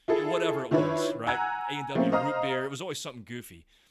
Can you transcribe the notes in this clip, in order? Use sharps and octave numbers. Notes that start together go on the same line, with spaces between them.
E4 F4 G#4 A4
D#3 D4 E4 F4 B4 C#5
F#5 G#5 A#5 E6 F#6 G#6
F3 A3 A#3 C4 C#4
C5 D#5 F5 A#5 D#6 F6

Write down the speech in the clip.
whatever it was, right? A and W root beer. It was always something goofy,